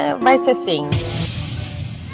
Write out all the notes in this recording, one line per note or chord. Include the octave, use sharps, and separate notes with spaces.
C#4 F4
F2 E3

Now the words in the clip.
vai ser sim.